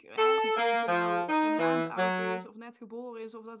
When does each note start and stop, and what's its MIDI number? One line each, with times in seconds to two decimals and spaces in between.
0.18 0.53 69
0.57 0.83 58
0.87 1.22 53
1.28 1.56 63
1.59 1.83 52
1.97 2.36 54